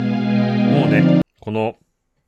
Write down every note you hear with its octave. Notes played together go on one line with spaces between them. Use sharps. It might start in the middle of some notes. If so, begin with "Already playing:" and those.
Already playing: B2 G#3 B3 F5 G#5
D#5 G5
D3 F3 C4 D#4 D5 F5